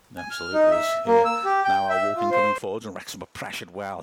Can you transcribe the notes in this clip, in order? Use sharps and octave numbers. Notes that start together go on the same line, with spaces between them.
G#5
F6
D#4
E5
A#3
E6
G4
G5
E5
F4
C5